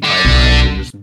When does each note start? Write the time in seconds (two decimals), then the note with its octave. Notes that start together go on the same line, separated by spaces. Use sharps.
0.04 D3
0.25 B1